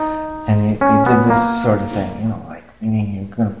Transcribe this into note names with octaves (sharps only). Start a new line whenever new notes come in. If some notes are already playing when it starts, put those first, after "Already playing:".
Already playing: D#4
C#4
B3
A#3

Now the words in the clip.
and you, you did this sort of thing, you know, like meaning you're going to